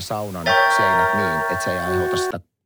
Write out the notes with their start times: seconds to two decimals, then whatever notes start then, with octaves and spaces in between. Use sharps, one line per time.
0.46 A#4 C#5 E5 G5 C#6 G6 A6
1.83 F#4